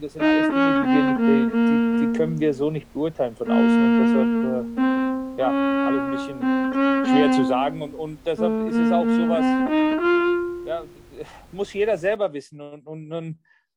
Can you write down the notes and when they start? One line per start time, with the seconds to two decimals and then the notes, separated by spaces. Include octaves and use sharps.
0.20 D#4
0.53 C#4
0.86 C4
1.19 A#3
1.51 A#3
3.47 A#3
4.78 C4
5.43 C#4
6.42 C4
6.74 C#4
7.07 C4
8.38 A3
8.71 A#3
9.04 A#3
9.37 C4
9.69 D#4
10.01 F4